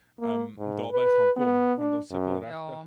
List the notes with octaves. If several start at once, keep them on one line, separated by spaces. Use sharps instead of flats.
A#3
G#2
B4
B3
D4
F#2